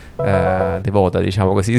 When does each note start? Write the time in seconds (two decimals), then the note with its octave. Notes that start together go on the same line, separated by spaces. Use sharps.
0.19 C#3 B4 E5
0.33 E2 B4 E5
0.46 C#5 F#5
0.56 E2 B4 E5